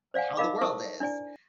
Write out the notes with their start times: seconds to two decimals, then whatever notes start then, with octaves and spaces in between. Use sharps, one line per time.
0.14 C5 D5 F5 F#5 G#5
0.37 D#4 A#4 D#5 F5 B5 D6
0.61 E4 A4 A#4 C5 A5 C#6
1.00 D4 E4 D5 G#5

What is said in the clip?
how the world is.